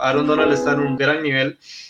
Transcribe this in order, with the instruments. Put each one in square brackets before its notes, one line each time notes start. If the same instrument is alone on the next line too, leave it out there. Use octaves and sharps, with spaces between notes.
[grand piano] C4
E4 G#4 B4 E5
C4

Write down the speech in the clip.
Aaron Donald está en un gran nivel.